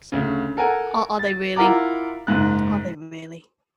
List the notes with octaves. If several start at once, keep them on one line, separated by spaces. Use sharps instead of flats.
D2 C#3
A4 A#4 F#5 G#5
A6
E4 F4 A#4 F#5 A#5 D6
F#1 G#2 F#6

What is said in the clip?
So, Are, are they really? Are they really?